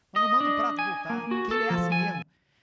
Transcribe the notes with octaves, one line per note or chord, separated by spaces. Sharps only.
D#5
D4
G#5
A#3
F#4
A4
F3
G#5